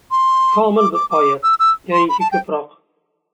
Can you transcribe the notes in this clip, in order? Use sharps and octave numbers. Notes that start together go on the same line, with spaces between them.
C6
D6
D6
D6
E6
E6
C6
B5
A5
G5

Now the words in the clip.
كامل بالآيات يعني كي كبراق